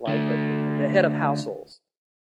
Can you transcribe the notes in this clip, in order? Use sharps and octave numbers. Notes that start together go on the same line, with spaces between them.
D3 A3